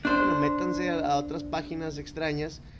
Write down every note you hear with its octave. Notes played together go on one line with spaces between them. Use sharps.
D4 C5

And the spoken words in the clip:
Bueno, métanse a, a otras páginas extrañas